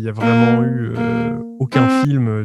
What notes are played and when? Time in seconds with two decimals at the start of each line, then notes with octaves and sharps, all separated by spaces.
0.21 A#3
0.97 A#3
1.73 C4